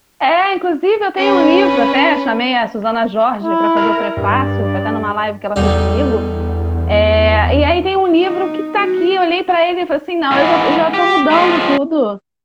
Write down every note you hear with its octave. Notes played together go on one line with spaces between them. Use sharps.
C#4 B4
E4
A#4
G2 D5
E2 D3 G3 D#4
D#4
F#4
G#2 E3
G4
F3 G#3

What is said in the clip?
é, inclusive eu tenho um livro até, chamei a Suzana Jorge para fazer o prefácio, vai estar numa live que ela fez comigo. É, e aí tem um livro que está aqui, eu olhei para ele e falei assim, não, eu já estou mudando tudo